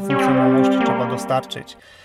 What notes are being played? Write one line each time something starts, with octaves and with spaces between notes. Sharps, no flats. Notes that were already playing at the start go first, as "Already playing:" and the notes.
Already playing: G3
C#4
C4
A#3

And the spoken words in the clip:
funkcjonalności trzeba dostarczyć.